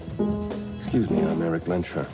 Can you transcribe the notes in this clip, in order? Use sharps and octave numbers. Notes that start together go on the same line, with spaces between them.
G#3
G3
G#3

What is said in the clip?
Excuse me, I'm Erik Lehnsherr.